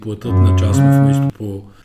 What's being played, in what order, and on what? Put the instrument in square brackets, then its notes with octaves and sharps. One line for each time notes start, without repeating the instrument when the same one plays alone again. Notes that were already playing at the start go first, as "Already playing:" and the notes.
[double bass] F#2
C#3